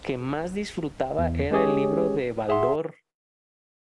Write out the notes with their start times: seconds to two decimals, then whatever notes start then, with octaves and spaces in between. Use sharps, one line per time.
1.18 E2
1.51 G#3 C#4 G4 G#4 C#5
2.49 G#4 E5 F#5 C6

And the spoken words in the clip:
que más disfrutaba era el libro de Baldor,